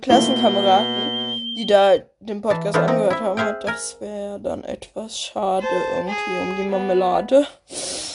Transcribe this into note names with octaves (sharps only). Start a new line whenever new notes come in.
B2 A3 A#3 E4 F4 G7
E3 A5
E3 A3 B3 F4 C5
C4 D#4
E4 E5
G#4 C5 E5 F5 G5
A#4 G#5
C5 A5
G#4
B3